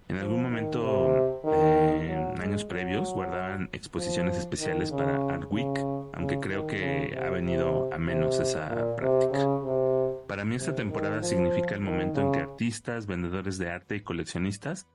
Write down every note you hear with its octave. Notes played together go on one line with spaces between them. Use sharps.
F3
D#3
C3
D#3
F#3
G#3
F#3
F3
D#3
C#3
C#3
C#3
D#3
C#3
C3
C3
C3
A#2
C3
C#3
C3
C3
D#3
F3
D#3
C#3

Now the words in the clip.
En algún momento en años previos guardaban exposiciones especiales para Art Week, aunque creo que ha venido a menos esa práctica. Para mí esta temporada significa el momento en que artistas, vendedores de arte y coleccionistas